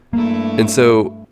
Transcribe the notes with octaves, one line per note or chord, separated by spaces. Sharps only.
G2 A3 A#3 E4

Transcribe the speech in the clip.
and so